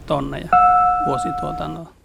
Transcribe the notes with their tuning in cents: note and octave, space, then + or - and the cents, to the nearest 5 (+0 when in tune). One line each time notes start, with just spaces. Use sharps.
F#5 -45 E6 +0